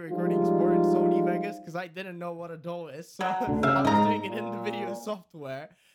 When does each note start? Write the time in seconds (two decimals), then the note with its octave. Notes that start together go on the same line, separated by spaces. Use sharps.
0.11 F3 G3 G#3 D#4 F4
3.21 F#3
3.47 D2 D3
3.63 C#3 E5 F5
3.85 G#2 D#5 A#5
4.26 A#2